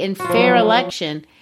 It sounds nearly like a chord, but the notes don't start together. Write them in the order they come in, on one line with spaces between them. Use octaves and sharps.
F#4 F4 F3 F#3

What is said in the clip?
and fair election,